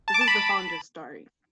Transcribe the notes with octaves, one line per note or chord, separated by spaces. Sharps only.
A5
D6
A5
B5